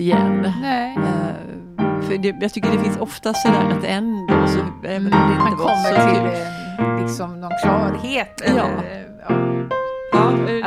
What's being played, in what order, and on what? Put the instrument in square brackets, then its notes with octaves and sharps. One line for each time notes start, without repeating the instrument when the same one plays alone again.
[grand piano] G2 G3 A#3 A#5
G2 D#3 G3
G2 D#3 G3 G5
G2 D#3 A#3
G5
G2 D#3 A#3 A#5
F2 D#3 G3
F2 D#3 G3 A#5
C6
G5
D#5
A#2 A#3 F5
A#2 A#3
F5
F2 D#3 G3 A#3 D#5
F2 D#3 G3 A#3
C3 F3 A#3
C5
C3 F3 A#3 C6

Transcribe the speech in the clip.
igen. Eh, för det, jag tycker det finns ofta sådär att ändå, så, även om det inte Mm. han var kommer så till kul. en, liksom någon klarhet. Eller, Ja. ja. Ja, eh,